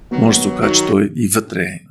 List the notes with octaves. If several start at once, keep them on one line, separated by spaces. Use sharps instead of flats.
D#3 F#3 B3
B3
D#3 F#3 D#4